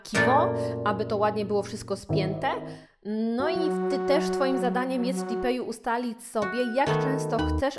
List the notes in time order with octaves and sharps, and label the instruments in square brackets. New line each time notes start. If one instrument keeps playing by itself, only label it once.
[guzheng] F#2 A#2 A3 C5 D5
[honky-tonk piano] G#1 D#3 E4
[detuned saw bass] G2 [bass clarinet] F#4
[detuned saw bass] F#3
[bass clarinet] F#4
[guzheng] F#4
D#3 A3 B3
[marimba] D#2 [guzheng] B5